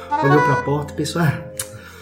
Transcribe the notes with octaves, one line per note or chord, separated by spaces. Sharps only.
D4
D#4
C#5
F#4
B4